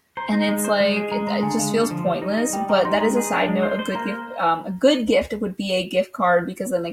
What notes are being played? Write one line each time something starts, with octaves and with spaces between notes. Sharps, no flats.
C5 A#5
D#4
G#3
C5
G#3
G#4
G#3 A#5
G#3 A#5
D3 G#5
G#3 F5
D3
F3
G3
D#4
D#4
G3 G5
G3 A#5
D#4 C6
G#3 A#5
G#4
D4
G#3
C5
C5
A#3 A#5